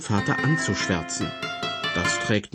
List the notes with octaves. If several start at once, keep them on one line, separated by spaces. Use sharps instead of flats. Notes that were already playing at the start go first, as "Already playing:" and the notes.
C4
C4
E4
F4
E5
F5
E5
D5
F4